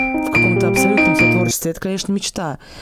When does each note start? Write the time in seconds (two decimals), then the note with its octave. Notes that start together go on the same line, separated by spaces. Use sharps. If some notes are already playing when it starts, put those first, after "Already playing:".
Already playing: C4 D7
0.14 D#4
0.35 A#2 D7
0.56 G3
0.76 C4 D7
0.97 D#4 D7
1.19 A#2 D7